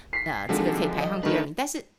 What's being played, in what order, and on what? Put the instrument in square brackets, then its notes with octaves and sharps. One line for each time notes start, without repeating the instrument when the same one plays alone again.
[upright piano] B6 C7
[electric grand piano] C3 D#3 D4 [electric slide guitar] F3 [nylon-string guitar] G#3 F#4 A4
[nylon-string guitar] D#5
[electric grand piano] D#3 A3 D4 [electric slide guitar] B4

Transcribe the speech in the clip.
呃这个可以排上第二名，但是。